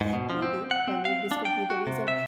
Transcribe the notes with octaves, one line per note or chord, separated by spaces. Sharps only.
G#2
B2
F3
C4
F#5
C4
F5
D4
G5
F#4
C3
E5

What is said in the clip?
Maybe yani this could be the reason.